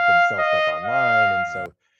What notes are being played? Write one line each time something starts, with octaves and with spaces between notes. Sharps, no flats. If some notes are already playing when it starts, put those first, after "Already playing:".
Already playing: F5
D#5
F5